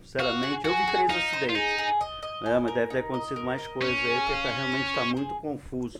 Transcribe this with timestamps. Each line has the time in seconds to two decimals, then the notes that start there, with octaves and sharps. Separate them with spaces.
0.19 F#4 F5
0.43 G#4
0.64 F#4 G#4
0.88 G#4
1.09 D#4 F5
1.33 C5
1.49 F4
1.55 D#4 G#4
1.78 G#4
2.01 D#5
2.23 D#5
2.46 G#5
2.68 A#4
2.90 D#4
3.14 D#5
3.36 A#4
3.59 D#5
3.81 C#4 C5
4.05 G#4
4.27 F5
4.49 C5
4.72 C5
4.94 C5
5.17 G#4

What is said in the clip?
Sinceramente, eu vi três acidentes. É, mas deve ter acontecido mais coisas aí, porque tá, realmente está muito confuso.